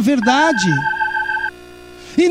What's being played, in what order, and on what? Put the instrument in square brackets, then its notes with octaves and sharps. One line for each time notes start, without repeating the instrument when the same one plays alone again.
[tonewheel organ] A5 G6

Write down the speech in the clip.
verdade. E